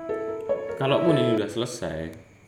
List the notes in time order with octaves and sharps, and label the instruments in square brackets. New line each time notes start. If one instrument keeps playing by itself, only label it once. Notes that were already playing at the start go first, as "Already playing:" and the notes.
Already playing: [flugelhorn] E4
[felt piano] A4
A#4
C#5
A#4
[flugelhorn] E4
[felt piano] A4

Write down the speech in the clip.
kalaupun ini udah selesai,